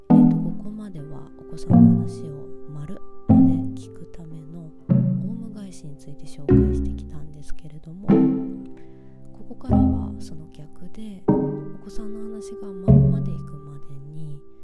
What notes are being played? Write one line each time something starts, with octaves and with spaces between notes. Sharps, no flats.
E3 G#3 B3 D4
A2 F3 A#3
G#2 F3 A3 C4
C3 D#3 F#3 A3
C2 B2 G#3 C#4 F#4
D#3 G3 C4 E4 A4
E2 B2 G#3 C4
D3 G3 C4 D#4 G#4
C#2 C#3 F#3 A3